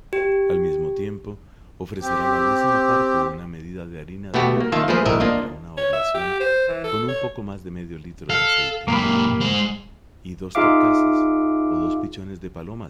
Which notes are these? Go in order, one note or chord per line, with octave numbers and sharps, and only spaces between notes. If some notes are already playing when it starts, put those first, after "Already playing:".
G4
C4 G4
B2 A3 B3 F#4 G4
A#3
D#3 A#3 F4 E5 A5
F3 A3 A#3 G#4 B4 C5
A#1 A2 A#4 D#5 E5
A#3 D4 F4 D#5
C#5
E5
G4
C5
E3
A4
C#5
A4 F5
F#2 A#2 A#3 G4 B5
G#3 C5
D#4 F4 G#4 E5 F5 D6